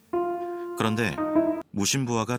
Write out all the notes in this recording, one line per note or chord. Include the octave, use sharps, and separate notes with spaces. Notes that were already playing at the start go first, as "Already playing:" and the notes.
F4
D#4
E4